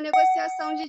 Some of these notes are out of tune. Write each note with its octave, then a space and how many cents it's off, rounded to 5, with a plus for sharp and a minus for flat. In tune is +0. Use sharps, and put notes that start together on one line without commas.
F#5 +15